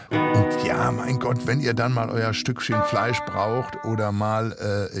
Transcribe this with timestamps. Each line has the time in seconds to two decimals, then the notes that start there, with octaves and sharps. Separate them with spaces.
0.11 B2 D#3 B3
2.72 D4